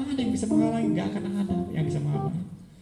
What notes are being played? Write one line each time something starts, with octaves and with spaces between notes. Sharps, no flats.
F2 C4
D3 D#4
G#3 D#4
F3
F2 F4
D3 F4
G#3 G4